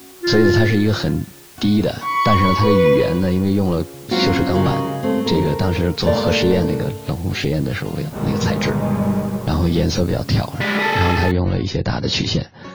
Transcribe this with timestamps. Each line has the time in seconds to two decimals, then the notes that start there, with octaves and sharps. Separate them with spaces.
0.23 F4
2.03 B5 C#6
2.61 B4
4.11 F#3 C4 C#4 F4 F#4
4.53 C#3 D#4 G4 A#4
5.03 A3 C4
5.26 A#4
6.02 A#2 A3 D5
8.11 G1 G2 B2 D#3 G3 G#3
10.61 G3 G#3
10.79 G#4 A4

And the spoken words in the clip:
所以呢，它是一个很低的，但是呢，它的语言呢，因为用了锈蚀钢板，这个当时做核实验那个冷冻实验的时候那个材质。然后颜色比较挑，然后他用了一些大的曲线，